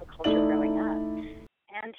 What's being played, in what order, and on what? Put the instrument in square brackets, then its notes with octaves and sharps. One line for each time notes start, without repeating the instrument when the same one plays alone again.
[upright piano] A3 D#4 E4 D5 F#7